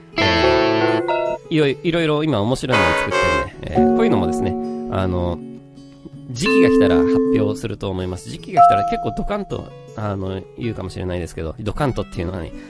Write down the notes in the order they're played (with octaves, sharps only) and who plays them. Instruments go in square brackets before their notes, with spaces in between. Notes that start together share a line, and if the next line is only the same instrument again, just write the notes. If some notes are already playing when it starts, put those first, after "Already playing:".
[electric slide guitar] E4 A4 [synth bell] C7
[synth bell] F#4 C5
F4 B4
D#5 E5 A#5
[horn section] D#3 G#3 C#4 D#4 B4
F#2 C#3 C#4 C5
[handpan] A#3 F#4 C#5 F#5
[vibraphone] C4 A4
[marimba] F5 E6